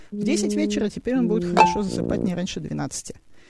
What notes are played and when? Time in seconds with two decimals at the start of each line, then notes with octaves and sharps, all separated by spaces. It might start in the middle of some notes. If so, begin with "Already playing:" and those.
0.12 G#3
1.15 F3
1.57 F#5 G5 A5
1.87 A#1